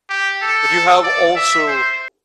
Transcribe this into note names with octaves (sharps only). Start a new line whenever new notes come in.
G4
A4
D5
E5
C5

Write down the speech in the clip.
But you have also,